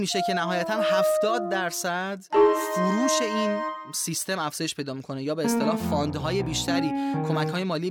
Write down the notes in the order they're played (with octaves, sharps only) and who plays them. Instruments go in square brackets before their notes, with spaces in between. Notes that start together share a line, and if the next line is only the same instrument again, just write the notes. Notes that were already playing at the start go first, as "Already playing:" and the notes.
[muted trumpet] F5
E4
D#5
F4
[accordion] D#4 D#5 C6 [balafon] E4 G#4 A5
[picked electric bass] A#3
A3
F2
F1
C2
B1
C#4
D#3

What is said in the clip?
میشه که نهایتا 70 درصد فروش این سیستم افزایش پیدا می‌کنه یا به اصطلاح fund های بیشتری کمک های مالی